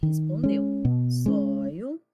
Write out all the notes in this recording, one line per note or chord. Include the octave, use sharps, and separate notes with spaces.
D#3
G#3 C#4
B2
G#3 C#4